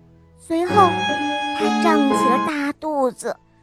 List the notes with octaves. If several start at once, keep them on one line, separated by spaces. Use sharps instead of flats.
G#1 F#3 G#5
D4
A3 G#4 F#5
C2 G#3 G#4 C5 C6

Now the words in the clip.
随后，他胀起了大肚子，